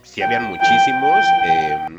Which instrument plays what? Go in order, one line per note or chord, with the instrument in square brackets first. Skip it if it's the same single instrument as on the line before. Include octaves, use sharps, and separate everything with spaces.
[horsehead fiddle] G5
G5
G5